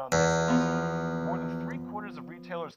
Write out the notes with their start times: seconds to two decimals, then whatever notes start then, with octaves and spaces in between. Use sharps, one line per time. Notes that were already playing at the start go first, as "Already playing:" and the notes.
0.12 E2
0.48 F3 B3 F4